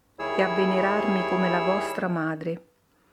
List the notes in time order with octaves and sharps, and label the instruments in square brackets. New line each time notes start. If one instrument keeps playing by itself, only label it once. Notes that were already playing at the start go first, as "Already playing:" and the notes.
[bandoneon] D#2 G3 E4 G#4 C#5 E6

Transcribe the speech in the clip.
e a venerarmi come la vostra madre.